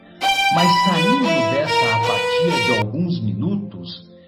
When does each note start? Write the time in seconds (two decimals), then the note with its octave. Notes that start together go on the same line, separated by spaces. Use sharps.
0.23 G5
0.59 B5
0.95 B4
1.24 E4
1.66 A#4
2.03 B4
2.49 A#4